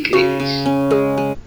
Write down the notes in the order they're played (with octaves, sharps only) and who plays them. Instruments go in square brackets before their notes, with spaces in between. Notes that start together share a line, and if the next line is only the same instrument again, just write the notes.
[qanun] C#3 [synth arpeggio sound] F#4
[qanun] C#3
C#4
[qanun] G#3 [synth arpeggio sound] G#4
[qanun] G#3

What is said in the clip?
kritisch.